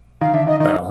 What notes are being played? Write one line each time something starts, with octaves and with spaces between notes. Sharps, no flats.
D#3 F5
D3 E5
D#3 D#5
D#3 D#5